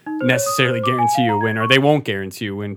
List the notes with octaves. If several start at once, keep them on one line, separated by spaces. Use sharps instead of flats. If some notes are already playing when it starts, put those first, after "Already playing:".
D#4
C5
C#5
D#6
C5
D6
G#5
F5
A#5
G#6
C#6